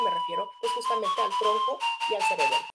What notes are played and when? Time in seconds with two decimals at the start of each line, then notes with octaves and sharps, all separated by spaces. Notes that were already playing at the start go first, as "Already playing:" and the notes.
Already playing: B5
0.65 B5
0.84 C6
1.03 C#6
1.16 C6
1.30 B5
1.42 C6
1.81 A#5
2.00 A#5
2.20 A5
2.38 A5
2.51 A#5